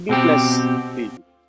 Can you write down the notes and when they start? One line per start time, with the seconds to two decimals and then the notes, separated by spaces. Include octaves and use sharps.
0.09 B2 C4 G4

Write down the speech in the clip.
B plus B D